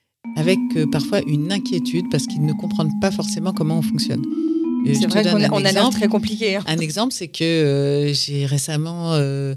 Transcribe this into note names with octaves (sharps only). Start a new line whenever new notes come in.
A#3
B3
A#3
C#4
D4
C4
C4
B3
B3
C4
A#3
G3
G#3
A#3
A3
A#3
C4
D4
D#4
E4
E4
B3
A3
G#3
G3
G3
G3
G#3
A3